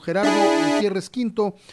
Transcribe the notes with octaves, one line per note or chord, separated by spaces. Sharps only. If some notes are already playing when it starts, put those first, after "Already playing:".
D4 E4 G#4